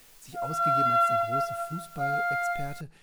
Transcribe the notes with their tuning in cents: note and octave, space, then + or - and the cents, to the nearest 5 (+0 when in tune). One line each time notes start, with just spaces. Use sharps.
F5 -40
F5 +5